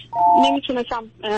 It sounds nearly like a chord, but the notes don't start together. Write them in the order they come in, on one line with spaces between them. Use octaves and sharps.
A#5 F5 A5